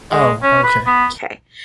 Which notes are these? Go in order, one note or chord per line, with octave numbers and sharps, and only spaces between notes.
G#3
C#4
B4
B3